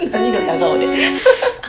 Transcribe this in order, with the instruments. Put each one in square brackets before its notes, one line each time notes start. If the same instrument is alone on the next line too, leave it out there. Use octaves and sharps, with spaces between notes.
[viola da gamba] F#4
C#4 F#4